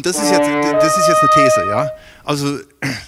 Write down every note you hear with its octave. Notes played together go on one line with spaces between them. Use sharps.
D3
D#5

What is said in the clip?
das ist jetzt, das ist jetzt eine These, ja. Also,